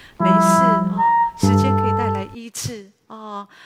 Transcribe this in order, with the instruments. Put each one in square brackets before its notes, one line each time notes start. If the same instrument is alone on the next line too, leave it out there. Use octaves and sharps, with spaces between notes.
[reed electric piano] F3 G3 [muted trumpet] E4
[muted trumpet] A#5
[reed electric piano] G2 [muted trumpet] A4